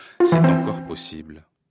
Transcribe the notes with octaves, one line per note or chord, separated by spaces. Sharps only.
F4
E3
C4